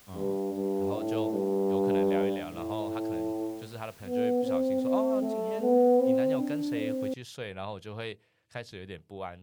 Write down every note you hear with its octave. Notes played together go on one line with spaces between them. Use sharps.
G2
G2
A2
G2
A2
B3
C4
C4
A3
B3
C4
D4
C4